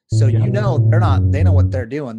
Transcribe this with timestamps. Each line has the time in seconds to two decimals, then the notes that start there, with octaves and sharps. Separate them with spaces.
0.12 A2
0.33 A2
0.44 B2
0.66 B2
0.77 A2
1.03 G2
1.08 F#2
1.40 F#2